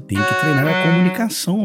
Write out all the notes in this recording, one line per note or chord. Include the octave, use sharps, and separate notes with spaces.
F#4 C#5
F#3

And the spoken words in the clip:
tem que treinar a comunicação.